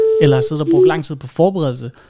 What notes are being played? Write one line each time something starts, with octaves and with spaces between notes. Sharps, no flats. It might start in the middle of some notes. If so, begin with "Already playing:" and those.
Already playing: A4
E4
F#4